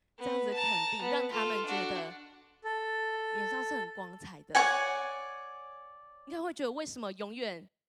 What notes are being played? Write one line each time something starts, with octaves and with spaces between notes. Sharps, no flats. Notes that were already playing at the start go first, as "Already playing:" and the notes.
B3
A5 A#5
B3
F4 A4
D4 F#4
A4
C#5 D5 F#5 G#5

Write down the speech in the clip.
这样子肯定，让他们觉得脸上是很光彩的。你可能会觉得，为什么永远